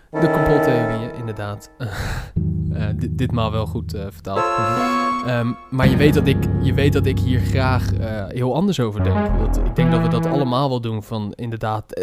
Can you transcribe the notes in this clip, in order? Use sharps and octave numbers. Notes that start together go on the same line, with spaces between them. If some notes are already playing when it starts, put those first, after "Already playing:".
D#3 C#4 E4 A4
E2 G#2 D#3 F#3
F4 A4 C5 C#5 E6
B3 F5 C#6
G1 C#2 F#2 F3
F#2
G#3
E1
E3